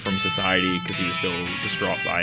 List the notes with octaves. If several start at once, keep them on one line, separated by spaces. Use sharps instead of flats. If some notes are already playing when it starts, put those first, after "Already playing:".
A4
B4 E5
D#2 C#4
G4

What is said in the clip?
from society because he was so distraught by